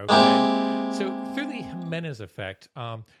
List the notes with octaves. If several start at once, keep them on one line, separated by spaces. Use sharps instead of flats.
G#3 A#3 C4 E4 G4